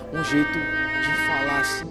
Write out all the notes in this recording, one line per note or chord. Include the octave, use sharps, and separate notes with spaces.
G4
D#4
G4